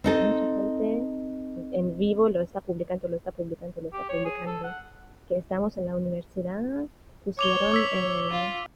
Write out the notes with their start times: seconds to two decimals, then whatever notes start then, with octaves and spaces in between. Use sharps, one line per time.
0.04 C4 D#4 A4
3.93 G4
4.09 C#5
4.25 G#4
4.46 A4
4.64 F#5
7.39 C#5 D6 F7 G7
7.72 D6 E6 B6
8.30 F4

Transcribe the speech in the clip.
mucha gente en vivo lo está publicando, lo está publicando, lo está publicando, que estamos en la universidad, pusieron, eh,